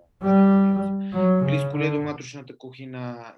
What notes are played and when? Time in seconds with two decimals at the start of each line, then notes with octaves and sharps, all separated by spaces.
0.22 G3
1.14 F#3
1.44 C#3
1.75 D3